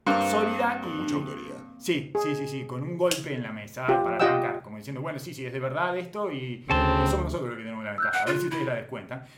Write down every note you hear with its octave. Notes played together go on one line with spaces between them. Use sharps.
G2 A#3 C4 F5
G#4
F4 G4
F4 G4 D#5 F#5 G5 E6
D2 C#3 C4 A5 C6
E6 F#6 G6
F#5 F#6
F4
E4